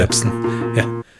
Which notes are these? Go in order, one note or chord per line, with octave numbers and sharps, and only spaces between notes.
A#2
A#2
A#2
A#2
A#2